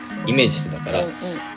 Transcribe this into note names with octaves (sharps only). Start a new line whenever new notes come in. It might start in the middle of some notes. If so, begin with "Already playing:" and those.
G#3
E3
D3
G#3
D#3